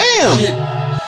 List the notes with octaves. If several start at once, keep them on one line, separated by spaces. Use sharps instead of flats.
B2
D3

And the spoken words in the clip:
Damn. Shit.